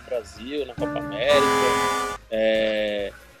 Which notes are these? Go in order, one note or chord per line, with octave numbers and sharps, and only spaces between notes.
D2 C3 D#3 D4
E1 A1 G#3 B3 C4 G#4 D5 B5